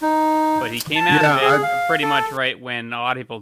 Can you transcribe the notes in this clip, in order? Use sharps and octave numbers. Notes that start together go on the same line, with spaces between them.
D#4
A5
G#4
F5
A4